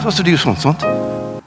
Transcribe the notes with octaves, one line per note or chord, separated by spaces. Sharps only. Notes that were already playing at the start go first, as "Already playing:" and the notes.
Already playing: D#2 D3
A#2 G#3 C4 D#4 D#5